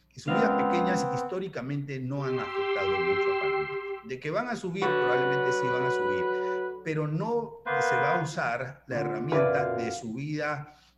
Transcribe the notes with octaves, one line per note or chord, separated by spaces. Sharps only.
C#2 B3 C4 F5
G4 C6 E6 C7
D3 F#3 F#4 B4
A#3 B3 B4 C5
A#2 D3
F#2 B2 E4 B4 D5 F5